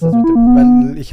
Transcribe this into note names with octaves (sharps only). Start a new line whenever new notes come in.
E3
A#3
E4
A#3
B3